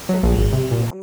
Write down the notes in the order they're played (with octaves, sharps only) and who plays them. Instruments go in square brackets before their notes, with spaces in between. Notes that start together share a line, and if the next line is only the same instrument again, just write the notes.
[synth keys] F#3
A#1
G#1
C3
A#2